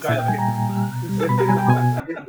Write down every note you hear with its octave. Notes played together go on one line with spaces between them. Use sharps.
A#2 E5
G5
G3 G#5
A#5
A#2
G3
B2
G3
B2 B5
A#5
G3 G#5
G5
B2 G#5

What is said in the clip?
cállate. que él tiene